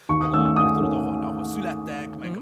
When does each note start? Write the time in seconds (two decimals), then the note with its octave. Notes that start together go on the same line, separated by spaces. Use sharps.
0.09 D#2 C#6
0.21 D#6
0.33 D#3 A3 C#4 E6
0.45 E6
0.56 D#2 D#6
0.80 D#3 A3 C#4